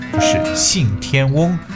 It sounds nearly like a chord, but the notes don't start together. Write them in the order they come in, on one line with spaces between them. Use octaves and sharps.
D#4 F5 D#5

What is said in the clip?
就是信天翁